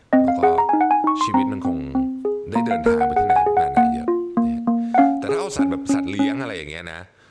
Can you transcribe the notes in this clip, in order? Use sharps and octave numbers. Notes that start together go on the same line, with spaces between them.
C4 D#5
F5
G#4 F#5
A#5
D#4 G#5
F#5
G#5
D#4 C#6
C6
C4 A#5
C4
C4
G#4
A#3 A#5
F5
A#3 A#4
F#5
G#4 F#5
F#5
G#5
G#4
F#5
A#3 F#5
F4
A#3
A#3
F#5
C#4 F5
G#4
C#4
C#4
C#4